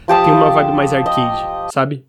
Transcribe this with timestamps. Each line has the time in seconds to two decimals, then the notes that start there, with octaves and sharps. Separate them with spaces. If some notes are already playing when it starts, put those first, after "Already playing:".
0.08 F3 G4 A5 D#6
1.06 D#5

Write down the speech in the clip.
tem uma vibe mais arcade, sabe?